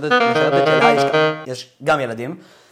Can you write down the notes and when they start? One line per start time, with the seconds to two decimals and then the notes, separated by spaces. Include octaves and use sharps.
0.11 B3
0.20 A#3
0.35 D#3
0.51 C#3
0.66 D#3
0.81 A#3
0.97 C#3
1.13 D#3